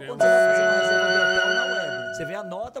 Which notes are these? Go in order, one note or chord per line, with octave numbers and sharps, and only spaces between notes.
F#3 E5 F#6